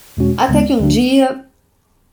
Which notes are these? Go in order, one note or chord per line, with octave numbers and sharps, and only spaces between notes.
E2 B2 G#3 C#4 F#4
D2 C#3 G#3 B3
D2 D3 A3 D4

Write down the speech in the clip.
Até que um dia